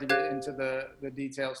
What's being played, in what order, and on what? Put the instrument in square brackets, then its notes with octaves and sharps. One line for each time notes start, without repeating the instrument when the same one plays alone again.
[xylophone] G4 C5 F5 F#6 G#6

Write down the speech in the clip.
to get into the the details